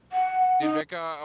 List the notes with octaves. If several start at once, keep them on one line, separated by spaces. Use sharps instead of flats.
F#5
D#4